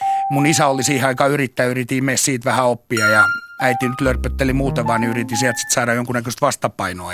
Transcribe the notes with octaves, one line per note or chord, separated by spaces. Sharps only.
G5
F6
G5
D#6
C2
G1
D#3
A5
C4
G#5
A6